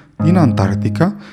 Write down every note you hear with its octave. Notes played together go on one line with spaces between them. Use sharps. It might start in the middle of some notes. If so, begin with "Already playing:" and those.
G#2